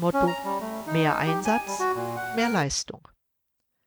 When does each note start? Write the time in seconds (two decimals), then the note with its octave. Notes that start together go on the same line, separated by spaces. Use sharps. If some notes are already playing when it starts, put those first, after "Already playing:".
0.14 C#4
0.27 A#5
0.45 G3
0.61 A3
0.87 D#4
1.27 G4
1.45 G#5
1.67 G3
1.80 F#4
1.95 A#2
2.16 F#5
2.37 A#4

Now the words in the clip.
Motto mehr Einsatz, mehr Leistung.